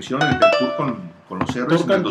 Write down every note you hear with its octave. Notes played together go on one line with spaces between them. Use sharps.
F#5
F#4
E5
D5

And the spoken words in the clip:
hicieron el, el tour con, con los héroes en el Cantino?